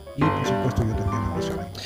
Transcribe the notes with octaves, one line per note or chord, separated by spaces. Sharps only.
G1 C6
G2 G3
G1
G2 G3
D6
E2 C6
E3 G3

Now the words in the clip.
y por supuesto yo también me emocioné.